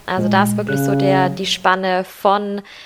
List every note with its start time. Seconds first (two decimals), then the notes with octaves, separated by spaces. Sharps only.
0.17 A#2 G#3
0.69 C#3 F#6
1.26 F#3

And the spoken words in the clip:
Also da ist wirklich so der, die Spanne von